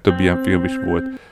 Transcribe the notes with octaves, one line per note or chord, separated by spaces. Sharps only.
C4